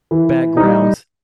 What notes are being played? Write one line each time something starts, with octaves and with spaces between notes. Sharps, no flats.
E3
G3 D#4